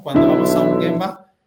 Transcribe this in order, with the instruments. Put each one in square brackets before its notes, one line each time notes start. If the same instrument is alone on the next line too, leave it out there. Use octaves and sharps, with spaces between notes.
[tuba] B1 [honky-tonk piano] D3 E4